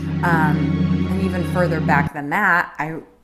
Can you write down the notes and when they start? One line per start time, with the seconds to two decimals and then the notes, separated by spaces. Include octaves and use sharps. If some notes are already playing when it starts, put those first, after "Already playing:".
Already playing: F2 D#3 F#3 C#4
0.21 C#5
0.67 C#5
1.11 C#5